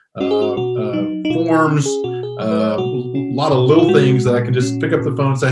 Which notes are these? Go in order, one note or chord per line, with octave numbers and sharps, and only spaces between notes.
C#4 F#4
G#4
F#4
B2 F#4
F#3 D#4
D#4
B2 F4
C#4
G#4
B2 F#4
G#4
F#3 C#5
B4
C#5
B2 F#4
C#4
A#2
D#4
F4
G#3 F#4
A#2
C#4
A#2